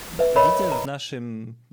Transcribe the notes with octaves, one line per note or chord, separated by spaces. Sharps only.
B4 E5
A#4 C#5 D#5 E5 B5
A#5